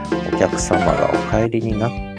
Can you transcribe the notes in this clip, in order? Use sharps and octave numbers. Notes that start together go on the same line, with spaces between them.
F3
F3
F3
F3 F#5
F5
E5
C#3 F5
F3